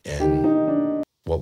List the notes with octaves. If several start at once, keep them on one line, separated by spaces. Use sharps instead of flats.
D#3 G4
D#4
D#3
D4